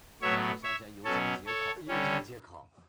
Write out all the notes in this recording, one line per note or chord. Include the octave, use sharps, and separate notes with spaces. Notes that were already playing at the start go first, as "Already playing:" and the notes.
A2 F#3 B3 C#5 E5
C#5 E5
B2 F#3 C#4 A4 C#5
A4 C#5
D3 G3 C#4